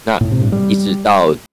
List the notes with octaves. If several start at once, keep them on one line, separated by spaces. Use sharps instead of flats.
A2
C3
G2
G3